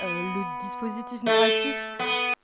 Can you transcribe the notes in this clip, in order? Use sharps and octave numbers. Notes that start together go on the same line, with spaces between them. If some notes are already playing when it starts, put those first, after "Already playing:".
Already playing: B3
A3
B3